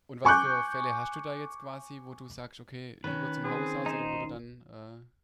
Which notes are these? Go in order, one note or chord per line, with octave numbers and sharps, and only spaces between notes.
G#5 C#6 D6 F#6 G6
D#3 C#4 B4
C4 G#4
D#4 C5